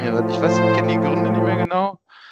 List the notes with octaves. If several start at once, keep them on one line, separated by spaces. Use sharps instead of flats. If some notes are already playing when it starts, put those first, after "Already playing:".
Already playing: A2 F3
C5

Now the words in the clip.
mir was. Ich weiß, ich kenne die Gründe nicht mehr genau.